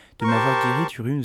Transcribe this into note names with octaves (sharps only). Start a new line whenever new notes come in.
G4 A#4 C5 A5 C#6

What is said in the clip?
de m'avoir guéri du rhume